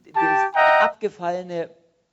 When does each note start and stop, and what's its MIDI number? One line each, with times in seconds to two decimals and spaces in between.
0.16 0.46 67
0.16 0.46 79
0.16 0.46 81
0.55 0.85 75
0.55 0.85 76
0.55 0.85 78
0.55 0.85 79
0.55 0.85 82